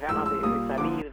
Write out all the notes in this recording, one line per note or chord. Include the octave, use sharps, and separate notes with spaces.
A2 F3 G#3 E6
E6
A#2 G3 A#3 D#6
D3 F3 A#3 D6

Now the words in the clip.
ganas de, de salir,